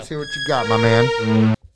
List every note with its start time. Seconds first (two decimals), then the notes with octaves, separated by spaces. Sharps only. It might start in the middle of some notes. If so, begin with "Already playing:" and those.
0.18 G#6
0.49 A#4
1.17 A2